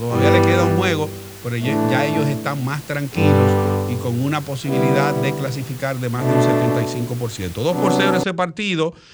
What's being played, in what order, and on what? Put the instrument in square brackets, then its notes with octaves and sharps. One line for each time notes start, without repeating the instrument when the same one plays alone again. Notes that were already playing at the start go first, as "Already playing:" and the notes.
[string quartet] G2 E3 G3 B3
A2 E3 A3 D4
G2 D3 G3 B3
D3 G3 B3 E4
B2 A3 D4
C3 F#3 B3 D4